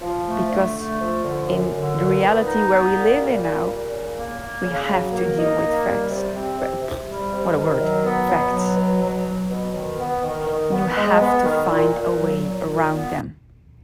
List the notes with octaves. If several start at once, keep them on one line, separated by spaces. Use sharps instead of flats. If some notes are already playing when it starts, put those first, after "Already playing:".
F3
A3
D3
A3
F3
D3
F#2
D3
A#2
B3
D#4
B3
A#2
G3
A#2
A#2
C#3
A#3
A#3
C#3
F#3
A#3
D#4
A#3
G3
C3
C4
C3
C3
G3
C3
D#3
F#3
B3
B2
F#3
B2
F#3
F#3
B2
D#3
B3
D#3
D#3
B3
G#3
B3
D#3
A#2
A#2
F#3
A#2
A#2
B3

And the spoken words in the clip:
Because in the reality where we live in now, we have to deal with facts. What a word, And you have to find a way around them,